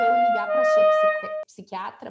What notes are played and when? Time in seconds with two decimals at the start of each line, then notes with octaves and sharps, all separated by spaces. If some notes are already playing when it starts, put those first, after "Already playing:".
Already playing: F5
0.47 D#5